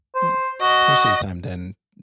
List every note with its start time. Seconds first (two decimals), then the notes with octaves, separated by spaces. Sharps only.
0.15 C5
0.61 F#4 D#5